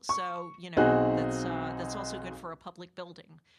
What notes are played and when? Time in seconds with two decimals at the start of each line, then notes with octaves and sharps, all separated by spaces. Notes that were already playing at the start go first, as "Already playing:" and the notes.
0.09 C#6
0.77 B1 C4 D#4 F#4 G#4 F#6